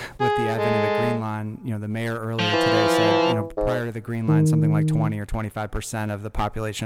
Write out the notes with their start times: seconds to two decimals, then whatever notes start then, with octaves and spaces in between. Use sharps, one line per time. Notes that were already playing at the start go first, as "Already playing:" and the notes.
0.21 G#4
0.55 G#3 A4
2.39 F3
2.53 E3
3.57 G#2
4.28 D#3